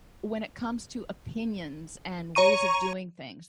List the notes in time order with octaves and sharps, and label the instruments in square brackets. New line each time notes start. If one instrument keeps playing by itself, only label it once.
[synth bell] C#5 A#5 C#6 D#7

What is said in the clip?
when it comes to opinions and ways of doing things.